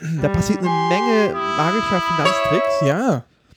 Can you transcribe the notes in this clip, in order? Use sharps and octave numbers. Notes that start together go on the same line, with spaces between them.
G3
G4 G#5 C6
E4 D#6
B5
C#5 E5